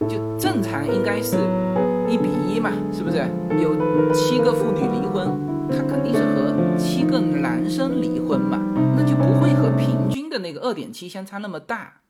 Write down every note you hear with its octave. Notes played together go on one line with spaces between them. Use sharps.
A2 A4
A2
B3 A#4
F#3
B3 G#4
A4
D3
A4
G#3
F3
D#3 A4
B4
D#3 A#4
B4
A#3 A#4
G4
G3 F#4
G4
D3 F#4
E4
D3 C4
C#4
A3 D4
F3
D#3 D#4
D#3
B3 D#4
G3
C3 D#4
D4
C3 C#4
D4
D4
A3 D#4